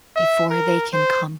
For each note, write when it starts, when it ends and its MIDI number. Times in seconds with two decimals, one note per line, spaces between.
0.16 0.45 76
0.50 0.88 70
0.93 1.21 72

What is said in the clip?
before they can come